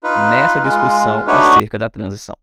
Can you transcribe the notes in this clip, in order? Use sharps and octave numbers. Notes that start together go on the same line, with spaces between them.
D#4 F4 B4
G#3 F4
A3 D4 D#4 F#4 B4 C#5